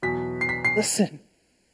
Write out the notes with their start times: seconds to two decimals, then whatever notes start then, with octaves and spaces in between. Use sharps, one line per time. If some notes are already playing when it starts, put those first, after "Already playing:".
0.02 E2 B2 F#3 B6
0.41 C7
0.49 B6
0.65 C7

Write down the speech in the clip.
Listen,